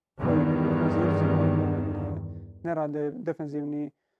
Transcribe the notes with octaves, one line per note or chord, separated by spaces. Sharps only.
E2 G2 D#3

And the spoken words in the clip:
tvoji ofenzivci ne, ne, ne rade defenzivni